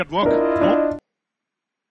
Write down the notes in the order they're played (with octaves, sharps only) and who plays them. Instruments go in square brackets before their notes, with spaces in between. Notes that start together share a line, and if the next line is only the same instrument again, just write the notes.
[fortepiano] D4 A#4 [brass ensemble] E4 F4 D#5
[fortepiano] D4